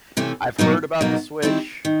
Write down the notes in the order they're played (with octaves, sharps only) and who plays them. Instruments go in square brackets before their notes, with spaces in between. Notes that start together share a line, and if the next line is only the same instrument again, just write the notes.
[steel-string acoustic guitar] C3 E3 A3 C#4
B2 F#3 A#3 D#4
B2 F#3 A#3 D#4
D#3 G3 C4 E4 G4
D#3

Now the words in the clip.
I've heard about the Switch.